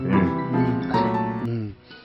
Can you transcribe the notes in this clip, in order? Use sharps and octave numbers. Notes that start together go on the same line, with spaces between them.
C3 E3 G3 B5
C3 F3 G#3
A#2 F#3 A3 A#5
A5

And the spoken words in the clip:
うんん。確かにうん。